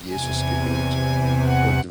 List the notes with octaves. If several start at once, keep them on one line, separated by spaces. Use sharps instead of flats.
E2 C3 E3 G#5
F#5